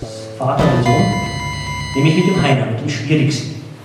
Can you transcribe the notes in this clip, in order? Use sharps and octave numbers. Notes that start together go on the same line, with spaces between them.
A2
G1 C#2 E3 F3 E4 D#5 A5
F4 B5 C7
E3 A3